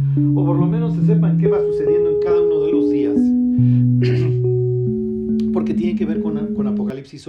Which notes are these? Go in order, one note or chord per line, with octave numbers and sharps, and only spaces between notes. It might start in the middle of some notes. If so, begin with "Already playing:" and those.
Already playing: C#3
D4
E3
E3
G#4
G#4
G#4
D4
B3
B2
F#4
F#4
A3
A3
G#3
G#4
G#3